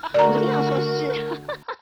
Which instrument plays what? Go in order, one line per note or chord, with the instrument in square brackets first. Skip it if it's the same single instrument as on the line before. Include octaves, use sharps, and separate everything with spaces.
[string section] D3 A3 F#4 [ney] A#4 [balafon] D5 A#5